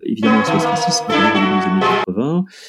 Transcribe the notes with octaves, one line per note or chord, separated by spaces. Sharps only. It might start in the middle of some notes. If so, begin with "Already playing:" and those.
B3 C#4
D#3
A#3
D4 E4 A4
F#4
B2 G3 G#3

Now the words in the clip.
évidemment SOS Racisme qui arrive au début des années 80,